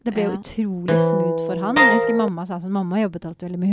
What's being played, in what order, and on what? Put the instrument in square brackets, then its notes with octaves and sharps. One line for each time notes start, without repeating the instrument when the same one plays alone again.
[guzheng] E3
A#4 D#5 F5 A5 C6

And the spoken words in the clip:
Det ble jo utrolig smooth for han. Jeg husker mamma sa sånn, mamma jobbet alltid veldig mye.